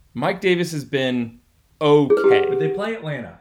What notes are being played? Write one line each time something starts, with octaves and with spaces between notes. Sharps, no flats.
G#4
B4
G4
F#5